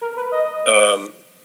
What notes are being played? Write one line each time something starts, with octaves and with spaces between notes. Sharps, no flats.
A#4
B4
D#5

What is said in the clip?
um,